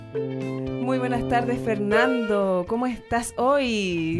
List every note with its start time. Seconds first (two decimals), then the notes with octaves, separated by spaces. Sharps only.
0.15 C3 A4
1.91 A4 A#4 D#5